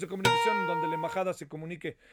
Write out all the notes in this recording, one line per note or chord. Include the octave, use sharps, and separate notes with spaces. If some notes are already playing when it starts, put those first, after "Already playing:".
A#4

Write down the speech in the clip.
de comunicación donde la embajada se comunique,